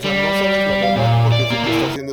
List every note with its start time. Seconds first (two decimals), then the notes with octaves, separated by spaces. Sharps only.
0.04 G3
0.83 F5
0.96 A#2
1.32 D5
1.50 A#3
1.64 A#3 E4